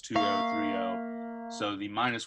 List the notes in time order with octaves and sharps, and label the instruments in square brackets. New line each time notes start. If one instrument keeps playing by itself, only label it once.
[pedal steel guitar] A#3 E5 C#6 [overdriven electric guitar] F5